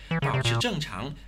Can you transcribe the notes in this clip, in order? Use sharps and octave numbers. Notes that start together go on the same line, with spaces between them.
E3
C#3
C3
A#2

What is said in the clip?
保持正常。